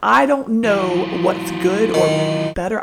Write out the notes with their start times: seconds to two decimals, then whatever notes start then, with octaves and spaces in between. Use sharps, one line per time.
0.64 E3 F#3
1.94 D#3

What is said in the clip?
I don't know what's good or better.